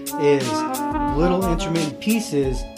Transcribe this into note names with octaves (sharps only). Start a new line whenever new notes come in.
D4
D#4
C4
D4
D#4
D4
C4
A#3
G3
G3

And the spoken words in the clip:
is little intermittent pieces